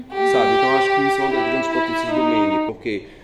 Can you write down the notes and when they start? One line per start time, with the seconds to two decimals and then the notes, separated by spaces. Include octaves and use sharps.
0.12 G4
1.30 E4
1.69 E4
2.08 D#4